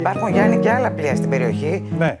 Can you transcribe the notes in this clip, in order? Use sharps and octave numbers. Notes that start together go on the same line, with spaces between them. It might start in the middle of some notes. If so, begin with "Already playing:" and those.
Already playing: C3
D#5
D#3 F#3 A#3 D5
C#5
G#2
E3 G#3
G#2
E3